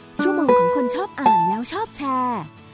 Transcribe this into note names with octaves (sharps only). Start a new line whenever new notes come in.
D4
B4
A5